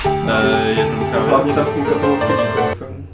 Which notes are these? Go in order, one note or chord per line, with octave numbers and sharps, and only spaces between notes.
D2 G4
C3 G3
G4
D2 A4
G4
C3 G3
A2 G4
A4
A3 D4 A#4
C5
A2 D5
C5
D5
A3 F#5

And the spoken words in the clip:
No. uh, jednoduchá věc. Hlavně tam půlka toho chybí, toho filmu.